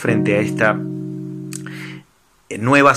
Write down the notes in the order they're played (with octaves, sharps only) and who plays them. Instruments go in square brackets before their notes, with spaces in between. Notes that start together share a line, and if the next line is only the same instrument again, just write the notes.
[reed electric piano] C#3 F#3 D#4 F#4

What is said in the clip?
frente a esta nueva